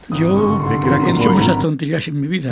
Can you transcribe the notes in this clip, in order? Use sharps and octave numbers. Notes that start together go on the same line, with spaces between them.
G#1 D#6
G2
C#6
D3
C6
D3
G#1 C6
F#3
F#3 B5
A#5
G#1